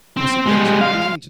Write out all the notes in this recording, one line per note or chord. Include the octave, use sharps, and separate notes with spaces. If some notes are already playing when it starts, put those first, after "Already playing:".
C4
G3 G#3
F5